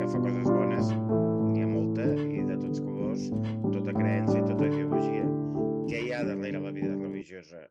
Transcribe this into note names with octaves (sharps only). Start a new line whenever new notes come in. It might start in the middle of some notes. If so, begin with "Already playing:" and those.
Already playing: B2 G3 D4 F4
B2
G3 D4 F4
A2
E3 A3
A2
E3 A3
D3
G3 B3
D3
G3 B3
A2
G3 D4
A2
G3 D4
D3
A3 E4 G4
D3
A3 E4 G4
D3
G3 D4
D3
G3 D4